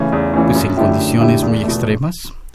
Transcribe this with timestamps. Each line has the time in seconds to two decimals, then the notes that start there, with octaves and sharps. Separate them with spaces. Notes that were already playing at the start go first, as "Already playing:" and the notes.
Already playing: C#3 E3 A3 C#4
0.12 E2
0.34 C#3 E3 A3 C#4
0.55 F#2
0.77 D3 A3 E4 G4
0.98 F#2
1.21 D3 A3 E4 G4
1.42 E2
1.64 B2 A3